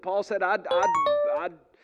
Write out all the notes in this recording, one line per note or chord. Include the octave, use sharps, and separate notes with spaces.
C5
A#5
C#6
D5